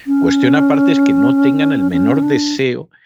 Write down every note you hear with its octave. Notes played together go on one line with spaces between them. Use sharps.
C#4
C#4
D4